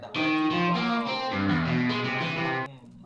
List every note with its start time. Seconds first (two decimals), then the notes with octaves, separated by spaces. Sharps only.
0.16 D#3
0.51 F3
0.75 A#3
1.07 C4
1.31 G2
1.49 E2
1.66 B2
1.89 G#3
2.04 C3
2.20 E3
2.36 C3